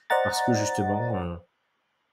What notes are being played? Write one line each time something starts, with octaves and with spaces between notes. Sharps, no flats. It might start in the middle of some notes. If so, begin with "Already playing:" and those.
C5 D5 D#5 F#5 A#5 A6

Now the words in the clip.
parce que justement